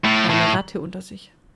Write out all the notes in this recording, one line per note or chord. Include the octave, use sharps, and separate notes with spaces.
A2
A2